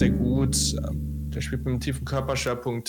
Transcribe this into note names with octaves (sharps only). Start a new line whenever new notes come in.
D2 G3 C#4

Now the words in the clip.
der gut. Der spielt mit einem tiefen Körperschwerpunkt,